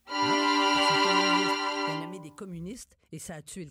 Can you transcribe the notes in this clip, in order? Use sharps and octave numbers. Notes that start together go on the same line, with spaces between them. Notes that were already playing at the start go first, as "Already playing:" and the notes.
D4 G4 B5 C6 F6